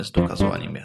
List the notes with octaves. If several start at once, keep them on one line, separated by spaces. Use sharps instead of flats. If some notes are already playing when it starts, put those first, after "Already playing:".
F2 F3
G2 G3